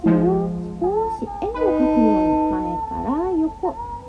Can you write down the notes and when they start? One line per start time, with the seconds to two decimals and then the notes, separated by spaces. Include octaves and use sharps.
0.06 F3 G#3
1.54 D#4 B4